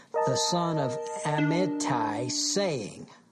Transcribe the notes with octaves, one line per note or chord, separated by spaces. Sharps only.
A#4 D#5 A5
D4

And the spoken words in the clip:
the son of Amittai, saying,